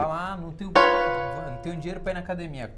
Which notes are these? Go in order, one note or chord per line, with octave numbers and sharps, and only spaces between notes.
F4 B4 C#5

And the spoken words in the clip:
falo, ah, não tenho, não tenho dinheiro pra ir na academia.